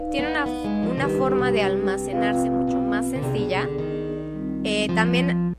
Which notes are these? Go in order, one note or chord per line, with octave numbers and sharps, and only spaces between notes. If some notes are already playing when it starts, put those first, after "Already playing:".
Already playing: D#4 B4 D5 F5
B3
B3
G#3
F3
D3
D#3 G3 D4 G4 B4
D3
C3
C3
C4 F4 B4 F5
B2
D3
C3 B3 D4 G#4 D5
B2
C3
D3
D#3
G3 C4 F4
F3